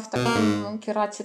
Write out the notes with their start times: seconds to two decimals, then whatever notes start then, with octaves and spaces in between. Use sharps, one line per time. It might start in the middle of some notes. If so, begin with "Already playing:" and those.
0.16 B2
0.26 A#3
0.35 G#2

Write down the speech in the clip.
w takim kieracie